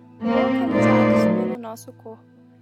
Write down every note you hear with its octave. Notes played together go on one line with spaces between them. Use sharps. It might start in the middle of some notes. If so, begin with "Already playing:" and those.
A#3 C4
A#2 G#3 A3 D#4 C5 D5
F#3